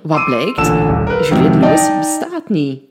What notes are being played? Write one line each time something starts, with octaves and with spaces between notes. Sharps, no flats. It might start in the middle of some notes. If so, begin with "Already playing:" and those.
C6 D6 E6 D#7
A1 A#2 D3 A5 E6 E7
D#1
A#4 B4
F2 G#2 C3 D#3 F#3
D#4 D5 D#5 G5 A5